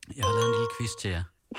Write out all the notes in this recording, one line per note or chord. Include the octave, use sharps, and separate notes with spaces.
A#4 C5 C6
C#6